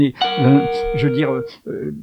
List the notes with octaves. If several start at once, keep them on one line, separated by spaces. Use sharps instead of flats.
A#4 F#5